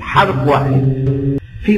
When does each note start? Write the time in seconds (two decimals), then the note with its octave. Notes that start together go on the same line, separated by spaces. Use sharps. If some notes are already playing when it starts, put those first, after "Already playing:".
0.15 C#3
0.32 C3
0.49 C#3
0.66 C3
0.84 C#3
1.06 C#3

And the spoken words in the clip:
حرف واحد. في